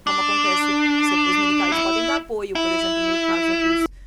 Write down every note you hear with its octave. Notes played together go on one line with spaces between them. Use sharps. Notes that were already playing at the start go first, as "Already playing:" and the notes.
D4
E4
E4